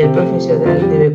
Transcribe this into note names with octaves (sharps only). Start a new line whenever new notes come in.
C3 G4
A3
F3
C3
F2 F4
G3 G4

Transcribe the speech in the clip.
el profesional debe